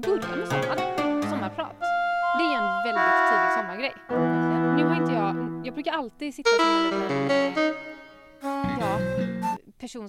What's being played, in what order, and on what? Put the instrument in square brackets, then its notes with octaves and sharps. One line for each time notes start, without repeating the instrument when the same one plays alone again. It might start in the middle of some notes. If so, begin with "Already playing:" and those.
[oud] A3
F3
C#3
C#4
F#4
D4
G#2
[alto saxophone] F5
[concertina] C6
E4 F#4
[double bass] E3 B3
[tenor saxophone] A#4
E4
G3
C#3
C#4
D#4
[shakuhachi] C#4
[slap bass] B1 A2
[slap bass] G#2 E3 [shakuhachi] C5
[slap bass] B1 F#3
F#3 A3 A#3
[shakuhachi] A5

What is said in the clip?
börja med sommar. Sommarprat. Det är ju en väldigt tydlig sommargrej. Verkligen. Nu har inte jag, jag brukar alltid sitta som en liten, eh, ja, person